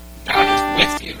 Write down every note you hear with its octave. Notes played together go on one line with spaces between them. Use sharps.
D4 G4